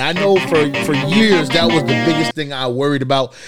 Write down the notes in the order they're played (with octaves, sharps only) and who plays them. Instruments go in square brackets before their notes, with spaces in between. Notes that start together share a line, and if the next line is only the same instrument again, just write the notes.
[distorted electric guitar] D#3 [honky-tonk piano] G3
[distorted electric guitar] C3
[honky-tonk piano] C#4
[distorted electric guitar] A#2
[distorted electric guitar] A#2 [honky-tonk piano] G3
[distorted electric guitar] C3
[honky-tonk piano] G3
[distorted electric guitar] C#3
[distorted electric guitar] G#3 [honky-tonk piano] C4
[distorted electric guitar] A#3
[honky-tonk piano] A#2
[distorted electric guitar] G3
[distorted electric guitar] A#3 [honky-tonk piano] D#4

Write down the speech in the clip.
I know for for years that was the biggest thing I worried about.